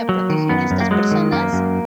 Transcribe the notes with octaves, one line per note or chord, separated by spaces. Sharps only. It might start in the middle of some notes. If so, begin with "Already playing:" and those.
Already playing: A#3
F#3
D#3
F#2 B3
F#2
A#3
F#3 G#3
D#3
F#2 A#3
F#2